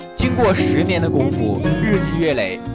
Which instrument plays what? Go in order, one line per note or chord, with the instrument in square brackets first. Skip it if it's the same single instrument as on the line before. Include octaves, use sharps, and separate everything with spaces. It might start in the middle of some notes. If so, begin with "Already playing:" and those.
[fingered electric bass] F#2 A2 F3
[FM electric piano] C#4 D#4 F#4
[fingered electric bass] A1 D3 F#3 [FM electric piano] D#3 C#5 G#6